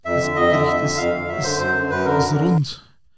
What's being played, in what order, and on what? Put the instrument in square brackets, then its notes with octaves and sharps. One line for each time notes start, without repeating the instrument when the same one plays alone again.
[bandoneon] F2 E5
D3
F2 D#5
D3 E5
F2 E5
D3
F2 F5
D3
F#2 E5
D3 C5
F#2 C5
D3
F#2 B4
D3 A#4
F#2
D3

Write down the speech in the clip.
Das Gericht ist, ist, ist rund.